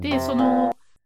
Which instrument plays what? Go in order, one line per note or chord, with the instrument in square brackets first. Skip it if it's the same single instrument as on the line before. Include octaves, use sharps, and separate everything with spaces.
[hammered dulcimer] C3
A#2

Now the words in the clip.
で、うんそ、の、